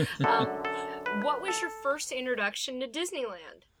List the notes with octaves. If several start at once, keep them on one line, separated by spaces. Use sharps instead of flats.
F#2 D3 A4
A4
B4
A4